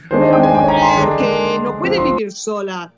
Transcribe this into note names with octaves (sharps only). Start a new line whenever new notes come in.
D#3 G#3 D4 C5
D#5
G5
G#5
G5
A#5
C6
D3 G#3 D4
F3 C4
C6